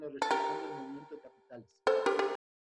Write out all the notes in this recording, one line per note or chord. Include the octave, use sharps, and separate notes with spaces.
A4
G4 A#4
A4 C5
G4 A#4
G4